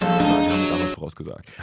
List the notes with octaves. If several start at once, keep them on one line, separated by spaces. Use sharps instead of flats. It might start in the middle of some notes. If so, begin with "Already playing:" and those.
A#1 A4
G#3 D4 D#4
F#3